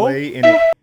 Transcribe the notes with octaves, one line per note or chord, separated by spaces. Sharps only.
E5